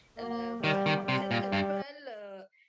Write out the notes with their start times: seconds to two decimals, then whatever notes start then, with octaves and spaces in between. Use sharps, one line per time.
0.19 A#3
0.64 D#3 G3
0.86 D#3
1.08 C3 G3
1.31 A#2
1.52 G2